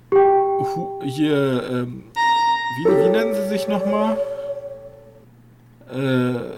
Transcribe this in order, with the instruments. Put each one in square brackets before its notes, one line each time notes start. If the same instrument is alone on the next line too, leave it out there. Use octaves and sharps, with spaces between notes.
[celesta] G4 G5
[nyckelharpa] A#5
[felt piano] G4 A4 [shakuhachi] C#5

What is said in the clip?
hier ähm, wie, wie nennen sie sich nochmal? Äh,